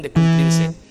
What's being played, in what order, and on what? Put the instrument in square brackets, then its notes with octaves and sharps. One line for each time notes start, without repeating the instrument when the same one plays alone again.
[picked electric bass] E3